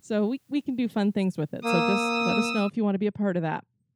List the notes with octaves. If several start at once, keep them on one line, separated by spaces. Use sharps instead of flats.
A#3 D#6 E6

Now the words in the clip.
So, we, we can do fun things with it. So, just let us know if you want to be a part of that.